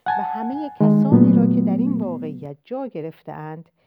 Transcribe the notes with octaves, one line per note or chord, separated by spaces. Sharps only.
F#5 G#5 A5
D#3 G#3
A#2 F#3 A3 B3